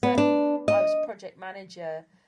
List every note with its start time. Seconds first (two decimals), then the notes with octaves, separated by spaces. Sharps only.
0.03 B3
0.18 D4
0.68 D#5